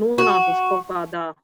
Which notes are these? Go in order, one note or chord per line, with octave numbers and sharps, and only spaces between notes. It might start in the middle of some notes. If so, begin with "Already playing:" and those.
F#4